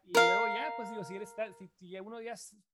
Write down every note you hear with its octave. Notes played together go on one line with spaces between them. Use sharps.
A#4 F5